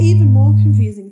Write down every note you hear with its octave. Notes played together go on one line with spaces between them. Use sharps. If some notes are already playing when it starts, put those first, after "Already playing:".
Already playing: G#2